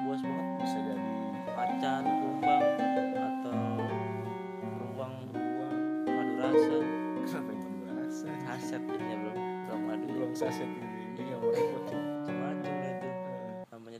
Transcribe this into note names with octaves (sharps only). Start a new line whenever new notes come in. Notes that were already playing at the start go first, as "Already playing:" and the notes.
Already playing: C4
F#3
C4
F#3
F#3
D#5
F#5
C4 G5
F#5
D#4 G5
C4 F#5
D5
C4 D5
C5
C4 C5
A2
A4
F#3 G4
F#3
A2
C4
D#4 F#4
D#4
C4 G4
D#4 C5
A#4
A4
A#4
F#3 A4
C4
F#3
D#4
F#3
D#4
G4
F#3 F#4
F#3
D#4
D#4
A#4
F#3 A4
F#3
F#3 A4
A#4
D3 A#4
C5
D#5
D3 D5
F#3
F#3
F#3